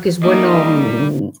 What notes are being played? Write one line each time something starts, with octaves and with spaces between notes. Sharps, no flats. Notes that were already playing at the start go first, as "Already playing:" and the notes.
G3 A3 A#3 D#4 D#5